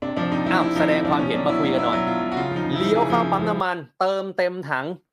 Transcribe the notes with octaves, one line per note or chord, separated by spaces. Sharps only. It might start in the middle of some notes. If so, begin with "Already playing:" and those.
C3 D4
F3 D4
C3 D#4
F3 E4
C3 E4
F3 D#4
C3
F3 D4
B2 C#4
F#3 D4
B2 E4
F#3 E4
B2 E4
F#3
B2 F4
F#3
F#4
C#3 F4
F3 D#4
C#3
E4
F3
C#3 G#4
F3
C#3
F3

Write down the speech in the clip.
อ้าวแสดงความเห็นมาคุยกันหน่อยเลี้ยวเข้าปั๊มน้ำมัน เติมเต็มถัง